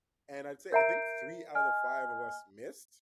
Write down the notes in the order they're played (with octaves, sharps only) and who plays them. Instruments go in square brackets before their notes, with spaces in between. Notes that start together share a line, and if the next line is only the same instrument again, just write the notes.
[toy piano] A#4 E5 A#5 [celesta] G6 C7 D7
[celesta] D#5 G#5 F6